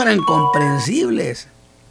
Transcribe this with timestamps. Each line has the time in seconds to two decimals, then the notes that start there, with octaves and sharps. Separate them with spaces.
0.19 C#6
0.27 A#4 C#5 F#5 B5
0.54 A#6
0.61 G#6